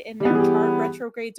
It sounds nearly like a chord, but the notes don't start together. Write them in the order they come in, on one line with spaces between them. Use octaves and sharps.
G3 B3 E3 G#4 G4